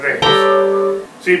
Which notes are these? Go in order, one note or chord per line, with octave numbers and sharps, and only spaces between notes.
G3 A4 B4 C#5 G5 A#5 D6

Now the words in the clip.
things. See,